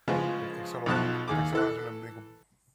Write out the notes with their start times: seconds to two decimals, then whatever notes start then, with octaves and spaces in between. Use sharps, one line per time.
0.08 C#3 F3 G#3 F4 G#4 B4
0.86 B1 B2 F3 A5 F#6
1.28 D#2 G#4 D6
1.53 E3 A4 F#6